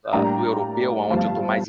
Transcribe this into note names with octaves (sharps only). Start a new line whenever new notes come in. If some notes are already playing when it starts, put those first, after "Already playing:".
A2 G3 A#3 D4 G5 A#5
G1 G2 F3 A3 C4 F5 A5